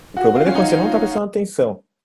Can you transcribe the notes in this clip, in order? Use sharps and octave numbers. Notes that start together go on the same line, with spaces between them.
F#4
F4
C#4
D#4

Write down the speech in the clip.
O problema é quando você não está prestando atenção,